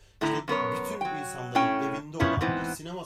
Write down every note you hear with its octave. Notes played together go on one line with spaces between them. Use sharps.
A2 D3 A3 E4 A#5
F#2 B3 A#4 C#5
F#3 G5
A2 A3 C#4 G5
F3 B3 C#4 E4
G#2 E3 B3 C4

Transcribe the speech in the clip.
işte bütün insanların evinde olan bir sinema